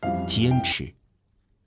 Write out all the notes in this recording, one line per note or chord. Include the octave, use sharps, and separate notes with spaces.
F2 E3 G3 F5
G5